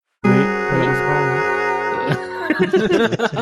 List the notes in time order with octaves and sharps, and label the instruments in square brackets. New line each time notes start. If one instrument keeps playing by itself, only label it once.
[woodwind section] F#2 C5 A#5 [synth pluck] G3 [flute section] F#4 F#6 [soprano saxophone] G#4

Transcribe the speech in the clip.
Oui, malheureusement, oui. Je,